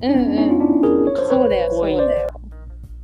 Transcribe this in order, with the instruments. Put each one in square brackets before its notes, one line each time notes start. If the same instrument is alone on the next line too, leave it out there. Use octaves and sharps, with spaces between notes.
[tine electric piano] D4
B3 C#4
D4
C#4 D#4
F4
D4 E4
G#4 A#4
C#5
C5
B4 C#5
C5 D5